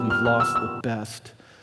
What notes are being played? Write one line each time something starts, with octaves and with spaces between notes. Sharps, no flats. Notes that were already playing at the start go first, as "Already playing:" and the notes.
Already playing: A#2 G3 B3 E6
F6
F6
E6
E6